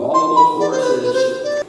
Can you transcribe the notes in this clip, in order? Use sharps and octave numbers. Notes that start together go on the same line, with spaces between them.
C6
B5
D5
C5
B4
B4
C5
D5